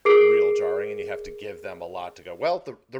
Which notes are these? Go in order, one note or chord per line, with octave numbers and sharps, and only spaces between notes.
G#4 A#4 D6 C7 D7